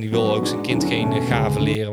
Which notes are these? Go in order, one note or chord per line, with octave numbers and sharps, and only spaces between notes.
G#2 F#3 B3 F#4 B4
G#2 G#3 D4
E2 D3 F#3 C#4 G#4
B2 A3 C#4
D2 C#3 G#3 C#4 G#4
D3 A3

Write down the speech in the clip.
die wil ook zijn kind geen eh, gaven leren.